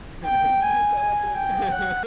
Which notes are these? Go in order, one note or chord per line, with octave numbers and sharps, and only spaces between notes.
G5
G#5
G#5
G5
F#5